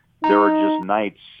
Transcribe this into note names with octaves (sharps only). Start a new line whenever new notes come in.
D#4 A#5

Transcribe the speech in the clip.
there are just nights